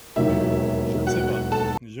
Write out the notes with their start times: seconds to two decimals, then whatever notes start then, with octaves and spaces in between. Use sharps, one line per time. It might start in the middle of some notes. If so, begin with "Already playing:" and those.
0.16 E1 D#2 D#3 F#3 E4 E5
1.07 F#4 F#5
1.52 A4 A5